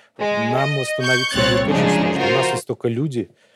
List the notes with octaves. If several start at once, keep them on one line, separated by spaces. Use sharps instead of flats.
G#3
D#5
C#6 G6
C2 A#2 C4 C#5 F#6 A6
C#3 F3 G#3 D4 D#4 G#4
F4 F#4 A#4 C5